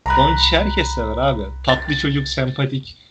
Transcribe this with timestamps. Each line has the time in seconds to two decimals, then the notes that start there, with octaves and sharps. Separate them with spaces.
0.06 C2 A#5 B5 F#6
1.69 A6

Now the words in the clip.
Doncic herkes sever abi. Tatlı çocuk, sempatik.